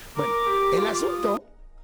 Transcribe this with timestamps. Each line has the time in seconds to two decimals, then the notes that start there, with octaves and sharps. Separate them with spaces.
0.16 A#4 D6
0.47 G4
0.77 F4
1.08 D#6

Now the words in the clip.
Bueno, el asunto